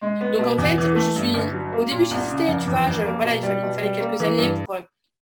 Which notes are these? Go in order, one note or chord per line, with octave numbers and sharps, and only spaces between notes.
G#3
B3
B2
E2
E3
A3
G2
G1
F#3
A#3
A#2
C2
C#3
F1
E2
F1
A#3
B2
G3
B2
G3
A#3
E3
G2